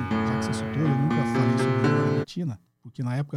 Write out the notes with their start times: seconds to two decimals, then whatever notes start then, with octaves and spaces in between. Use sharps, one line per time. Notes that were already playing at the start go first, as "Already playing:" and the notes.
Already playing: F#2
0.11 A2
0.85 A#2
1.10 A#2
1.34 C3
1.59 C3
1.84 D3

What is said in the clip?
Já que você citou, eu nunca falei sobre o negócio da Betina, porque na época,